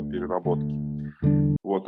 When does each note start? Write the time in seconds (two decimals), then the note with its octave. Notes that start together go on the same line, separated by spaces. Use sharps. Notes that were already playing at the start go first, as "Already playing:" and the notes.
Already playing: D2 D3 A3
0.45 D2 D3 A3
1.22 E2 D3 G3 D4